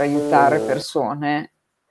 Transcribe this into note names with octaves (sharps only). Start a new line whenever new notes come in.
D3
B2
A2